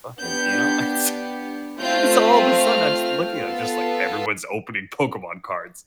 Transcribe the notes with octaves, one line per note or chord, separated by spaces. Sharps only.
B3 D4 G4 G6
A3 C4 F4 G6
F6
B3 F4 A4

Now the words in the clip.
Fucking you know it's it's all of a sudden i'm looking i'm just like everyone's opening pokemon cards.